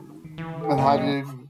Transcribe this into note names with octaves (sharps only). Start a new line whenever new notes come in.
D#3
E3
A4 F5 G5 D6
A#2 C#3 A#3 D#5
F#3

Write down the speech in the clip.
men her,